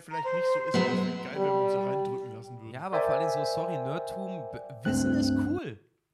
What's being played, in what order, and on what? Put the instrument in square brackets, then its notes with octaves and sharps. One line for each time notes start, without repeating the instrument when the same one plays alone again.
[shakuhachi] A#5
C5
[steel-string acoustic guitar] F#3 G#3 B3
[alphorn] G3
[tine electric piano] A#4 C5 D5 E5 G5 G#5
C#2 G2 A3 C4 F#6